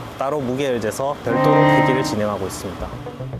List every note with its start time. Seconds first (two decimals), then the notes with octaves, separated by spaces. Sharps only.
1.26 D3 C4 D#4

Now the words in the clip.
따로 무게를 재서 별도로 폐기를 진행하고 있습니다.